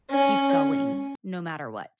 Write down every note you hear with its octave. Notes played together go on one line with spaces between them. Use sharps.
C#4